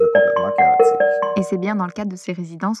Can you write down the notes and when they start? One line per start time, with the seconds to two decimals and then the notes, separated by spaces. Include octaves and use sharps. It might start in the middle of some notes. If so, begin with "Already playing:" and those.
Already playing: A#4
0.15 D5
0.36 C6
0.58 F#5
0.80 A#4
1.00 D5
1.22 C6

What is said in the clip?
de complètement chaotique. Et c'est bien dans le cadre de ces résidences